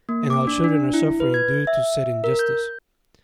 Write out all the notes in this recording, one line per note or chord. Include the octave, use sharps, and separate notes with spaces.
A#3
D6
D4
D4
E4
B4
G#6
E5
A#4
G6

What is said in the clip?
and how children are suffering due to said injustice.